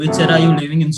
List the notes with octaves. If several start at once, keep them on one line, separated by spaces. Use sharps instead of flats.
F2 C3 F#3 A3 A4
F#4
F4
F#4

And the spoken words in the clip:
Which era are you living in?